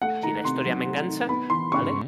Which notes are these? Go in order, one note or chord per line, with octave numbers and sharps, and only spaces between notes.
A3 F#5
D#3 A#5
C3 C6
F#3
A3
D#3
B3 B5
E3 C6
C#3 C#6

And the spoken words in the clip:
Si la historia me engancha, ¿vale?